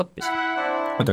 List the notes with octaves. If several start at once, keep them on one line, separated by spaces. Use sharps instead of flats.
E4 F#5
C4 D4 E4 C5